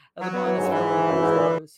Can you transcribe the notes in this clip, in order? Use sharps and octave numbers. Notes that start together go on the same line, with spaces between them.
F#3
B3
E3
G#2
F#2
G#2 E3
F#2
G#2
A#2